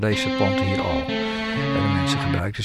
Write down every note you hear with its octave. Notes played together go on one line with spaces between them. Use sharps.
C4
A3
C#3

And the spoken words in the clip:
deze planten hier al. Eh, de mensen gebruikten